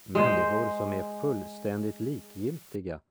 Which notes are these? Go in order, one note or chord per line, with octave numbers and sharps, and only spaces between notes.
G#3 C5